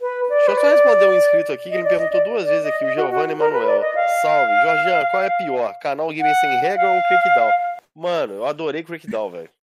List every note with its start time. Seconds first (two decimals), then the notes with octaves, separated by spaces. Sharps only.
0.01 B4
0.29 D5
0.48 B4
0.58 D5
1.70 D#5
1.84 D5
1.98 D#5
2.12 D5
2.45 D5
2.63 D#5
2.83 D#5
2.97 F#4
3.11 F#4
3.39 A#4
3.53 B4
3.67 D5
3.81 D#5
3.95 F5
6.20 F#5
6.76 F5